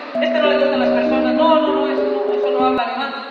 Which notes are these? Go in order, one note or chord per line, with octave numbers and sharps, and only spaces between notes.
B3 E5
D#5
G4
D5
C#5
B3
D#5
D#4
C4
G4
G#4 D5
G#4
D5
C4